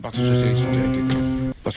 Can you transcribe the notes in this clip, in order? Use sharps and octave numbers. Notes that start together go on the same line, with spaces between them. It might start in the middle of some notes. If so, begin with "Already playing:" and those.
B2
C3
C3